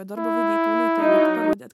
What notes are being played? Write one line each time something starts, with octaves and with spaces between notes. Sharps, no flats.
E4
F#3 D#4